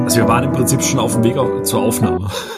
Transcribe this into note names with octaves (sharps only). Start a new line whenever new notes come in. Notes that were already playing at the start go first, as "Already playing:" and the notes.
Already playing: E3 B3 D4 D5
E5
F#2 B4 D5
E3
D4
G3 A#4 C#5
D4 G4 B4
B3 G4
F#4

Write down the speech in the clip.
Also wir waren im Prinzip schon auf dem Weg auf, zur Aufnahme.